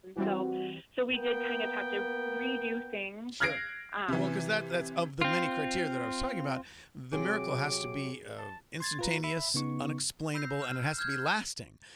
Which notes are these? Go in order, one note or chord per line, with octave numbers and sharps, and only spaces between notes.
E3 G3 C4 F#4
A#3 B3 A#4 G5
F6 F#6 G#6 A#6 C7 D7
C3 E3
C4 F4
C3 F#3 G#4 D6
A5
C6 G#6 A6
F4 B4 A#5
E5 B5
C#3 B3 D#4 C#6
B5 E6 G6 A#6 C7
F6 E7
F6 G6 G#6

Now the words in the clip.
And so, so we did kind of have to redo things. Sure. Um, Well, because that that's of the many criteria that I was talking about. The miracle has to be uh, instantaneous, unexplainable, and it has to be lasting.